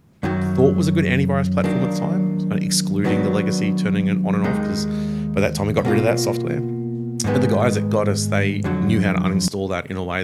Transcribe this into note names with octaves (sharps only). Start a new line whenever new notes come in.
F#2 D#3 F#3
D#3 F#3 A#3 D4
D#3 F#3 B3 D4 F#4
D#2 D#3 G#3 D#4
B2 A#3 F4
G#2 D#3 G#3 B3
F2 D3 F#3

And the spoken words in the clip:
thought was a good antivirus platform at the time, kind of excluding the legacy, turning it on and off because by that time we got rid of that software. But the guys that got us, they knew how to uninstall that in a way